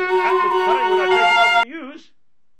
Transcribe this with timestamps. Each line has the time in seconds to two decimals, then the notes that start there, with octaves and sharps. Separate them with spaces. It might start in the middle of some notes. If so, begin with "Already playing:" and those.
Already playing: F#4
0.11 A#5
0.30 C6
0.51 F#4 A#5
0.71 A#5
0.81 F#4
0.91 A#5
1.11 F5 A5
1.31 A#5